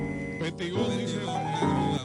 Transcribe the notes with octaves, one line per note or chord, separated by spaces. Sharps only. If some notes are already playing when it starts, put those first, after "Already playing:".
Already playing: F#2 D3 G3 A#3 C#4
A#2 G3 B3
F#5
G5
G#5
A5
F2 D3 G3 A#5
G#5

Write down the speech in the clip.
Petigón, Un dice. petibón, una eh, grúa,